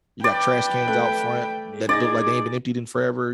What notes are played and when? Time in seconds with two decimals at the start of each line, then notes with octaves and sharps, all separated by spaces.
0.24 B4 D5 G5
0.88 A3 F#6
1.89 D#4 G#4 D5 A6 A#6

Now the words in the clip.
You got trash cans out front that look like they ain't been emptied in forever.